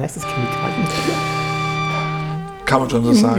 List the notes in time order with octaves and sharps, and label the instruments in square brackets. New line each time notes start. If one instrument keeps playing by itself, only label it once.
[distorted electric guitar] D#3 D5 [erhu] G4 [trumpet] D6